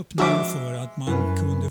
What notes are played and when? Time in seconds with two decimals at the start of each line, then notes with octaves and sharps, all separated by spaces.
0.18 F3 G#3 D4 F#4 E5 D6
1.07 F#2 E3 B4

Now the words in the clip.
öppnar ju för att man kunde